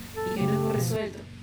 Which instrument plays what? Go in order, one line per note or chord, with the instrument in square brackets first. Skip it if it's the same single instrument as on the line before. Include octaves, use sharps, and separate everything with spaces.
[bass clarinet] A4
[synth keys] C#3 A3 [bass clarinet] G4
[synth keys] B2 F3